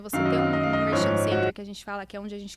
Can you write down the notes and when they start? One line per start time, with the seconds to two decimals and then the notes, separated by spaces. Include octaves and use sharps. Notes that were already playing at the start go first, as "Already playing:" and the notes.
0.13 F#2 D#3 F#3 F5
0.25 D#5
0.38 F5
0.53 D#5
0.63 F5
0.73 D#5
0.92 G#2 F3 C#5
1.32 F#4